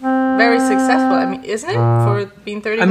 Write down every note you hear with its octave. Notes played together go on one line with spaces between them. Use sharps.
C4
A#2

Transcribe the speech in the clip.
very successful. I mean, isn't it for being 31?